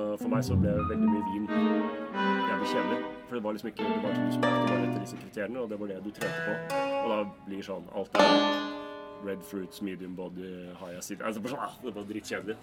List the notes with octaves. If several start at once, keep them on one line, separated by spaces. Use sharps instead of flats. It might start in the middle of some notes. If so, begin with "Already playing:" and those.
B3
C3
F#2
E2
D#6
A3
A#5
A3 A#3 D#4 G#4
C#4
G3 C4 B4
B3 D#4 G4 B4
A3 A#3 A4
B2 D4
A#3 D5
F4
E3
C#4
G#3 D4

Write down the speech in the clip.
for meg så ble veldig mye vin jævlig kjedelig. For det var liksom ikke, det var som du smakte bare etter disse kriteriene, og det var det du trente på. Og da blir sånn Alt det er red fruits, medium body, high acid altså, bare sånn, ah, Det var drittkjedelig.